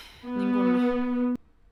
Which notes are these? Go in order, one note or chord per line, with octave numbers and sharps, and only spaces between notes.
B3